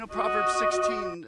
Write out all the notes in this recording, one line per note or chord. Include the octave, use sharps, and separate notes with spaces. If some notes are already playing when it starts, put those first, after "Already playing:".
F#4 D#5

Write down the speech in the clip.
know, Proverbs 16,